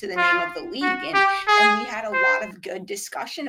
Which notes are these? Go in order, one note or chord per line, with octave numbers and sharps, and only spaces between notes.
F4
F#4
G4
G#4
C5